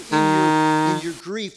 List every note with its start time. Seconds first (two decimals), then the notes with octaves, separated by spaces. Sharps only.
0.13 D#3